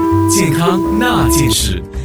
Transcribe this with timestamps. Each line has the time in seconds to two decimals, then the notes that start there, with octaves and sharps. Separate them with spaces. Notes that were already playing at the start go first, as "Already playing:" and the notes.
Already playing: E4
0.65 G4
0.69 E4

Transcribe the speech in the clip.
健康那件事，